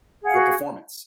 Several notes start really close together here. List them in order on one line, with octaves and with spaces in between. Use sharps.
G#4 F#5 F5 F#4